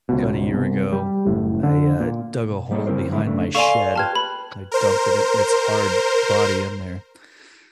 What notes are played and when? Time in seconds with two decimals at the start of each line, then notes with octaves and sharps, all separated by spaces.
0.09 C#2 B2
0.53 C2
0.92 G3
1.27 F#1 A2
1.63 D3
2.00 A#2
2.50 B2
2.71 G3 A#3 E4 G#4 A4 C#5
2.86 C#3 C4 E4 A#4 C5
3.10 F#2 D3 D#3 G#3 B3 E4
3.24 A2 C#3 A3 D4
3.55 A4 D5 F5 G#5 C6 C#6 D#7
3.96 F4 G4 B4 A5 F6 G#6
4.15 B4 B5
4.71 A#4 C5